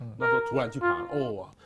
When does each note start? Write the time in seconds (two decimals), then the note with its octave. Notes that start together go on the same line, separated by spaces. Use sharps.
0.22 A#4
0.82 F4